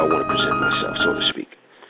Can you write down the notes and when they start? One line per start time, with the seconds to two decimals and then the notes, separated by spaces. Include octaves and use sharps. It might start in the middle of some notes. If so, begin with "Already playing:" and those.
Already playing: C3 G#3 D#4 D#5 D#6
0.11 D#6
0.29 C3 G#3 D#4 D#6
0.40 F6
0.51 D#6
0.62 F6
0.73 D#6
1.00 C3 G#3 D#4 F6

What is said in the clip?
I want to present myself, so to speak.